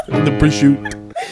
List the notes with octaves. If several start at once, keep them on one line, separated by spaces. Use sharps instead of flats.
G#2 B2 G#3 D4 G#4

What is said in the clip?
the prosciutto.